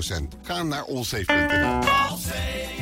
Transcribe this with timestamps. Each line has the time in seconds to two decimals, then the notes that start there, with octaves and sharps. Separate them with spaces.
1.29 D4
1.50 D4
1.64 B2
1.87 C#5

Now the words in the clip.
Ga naar allsafe.nl.